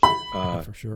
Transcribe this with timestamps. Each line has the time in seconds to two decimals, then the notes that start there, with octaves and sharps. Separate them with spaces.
0.03 B5